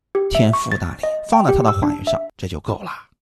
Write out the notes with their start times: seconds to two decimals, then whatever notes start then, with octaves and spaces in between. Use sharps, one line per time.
0.15 G4
0.35 E5
0.53 C#6
0.72 A6
1.03 D#5
1.33 G5
1.49 G4
1.68 E6
1.83 D4
2.07 E5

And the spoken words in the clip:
天父那里，放在他的话语上，这就够了。